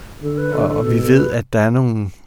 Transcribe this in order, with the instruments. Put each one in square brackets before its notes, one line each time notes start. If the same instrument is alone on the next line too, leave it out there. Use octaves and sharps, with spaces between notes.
[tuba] D3 [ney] A4
[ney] B4
[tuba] D3 [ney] A4
[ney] A4
[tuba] B2 [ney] A4
[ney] A4
B4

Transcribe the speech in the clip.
og, og vi ved, at der er nogle